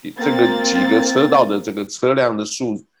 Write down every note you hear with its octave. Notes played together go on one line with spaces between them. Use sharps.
A#3 C4 A6